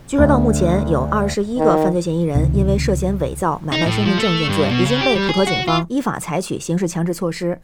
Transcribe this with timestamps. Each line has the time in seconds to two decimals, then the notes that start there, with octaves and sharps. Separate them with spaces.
0.18 D2
1.58 D#3
2.35 C#2 C3 D#3 C4
3.72 D#4
3.86 A2
4.05 F3
4.18 A3
4.49 G2
4.69 B2
4.85 C#3
5.01 G4
5.15 G3
5.29 G#4
5.47 F#4
5.68 F4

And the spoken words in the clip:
据说到目前有二十一个犯罪嫌疑人，因为涉嫌伪造、买卖身份证件罪，已经被普陀警方依法采取刑事强制措施。